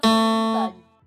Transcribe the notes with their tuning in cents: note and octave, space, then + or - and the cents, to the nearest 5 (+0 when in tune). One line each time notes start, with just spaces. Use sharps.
A3 +25